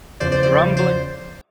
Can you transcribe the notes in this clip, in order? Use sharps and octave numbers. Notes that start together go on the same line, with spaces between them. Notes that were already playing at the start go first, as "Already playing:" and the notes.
E2 C#3 F3 C5 D5
C5 D5
C5 D5
E2 C#3 F3
C5